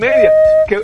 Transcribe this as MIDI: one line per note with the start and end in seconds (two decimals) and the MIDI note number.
0.08 0.62 75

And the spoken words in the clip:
media. Que